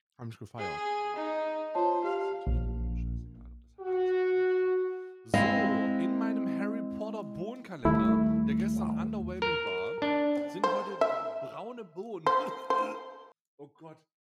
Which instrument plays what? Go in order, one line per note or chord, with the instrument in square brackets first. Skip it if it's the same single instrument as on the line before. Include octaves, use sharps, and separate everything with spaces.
[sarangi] G#4
D#4
[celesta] F4 C#5 A5 [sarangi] C5
[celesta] G4 [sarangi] F5
[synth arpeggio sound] A#1
[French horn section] F#4
[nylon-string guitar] G#3 C4 E4 D#5 F5
[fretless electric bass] D#2 D#3 G3 [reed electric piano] A3 E4
[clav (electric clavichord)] A#4
D4
[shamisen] C5
E5
C5
C5